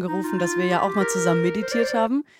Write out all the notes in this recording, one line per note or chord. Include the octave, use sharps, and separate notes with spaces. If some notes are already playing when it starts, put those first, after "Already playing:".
D#4
F4
F4
G4
G4
A#4
C5
D5
C5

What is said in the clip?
gerufen, dass wir ja auch mal zusammen meditiert haben,